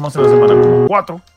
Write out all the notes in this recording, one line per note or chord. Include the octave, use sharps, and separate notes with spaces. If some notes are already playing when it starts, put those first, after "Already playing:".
B2 G#4
B2